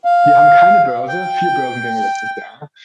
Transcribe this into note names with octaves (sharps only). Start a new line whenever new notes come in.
F5
G5